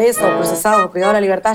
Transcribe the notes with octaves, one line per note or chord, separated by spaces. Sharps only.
C#3 E3 A3 D#5
D#5
C#5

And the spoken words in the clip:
eso, procesados, privados de la libertad